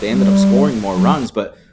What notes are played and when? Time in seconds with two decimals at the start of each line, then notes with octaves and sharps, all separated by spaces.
0.11 G3
0.95 F#3